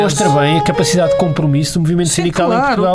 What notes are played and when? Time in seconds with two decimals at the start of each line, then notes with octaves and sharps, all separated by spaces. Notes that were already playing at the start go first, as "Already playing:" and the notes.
0.16 G#4
0.46 G#4
0.74 A#4
1.04 C#5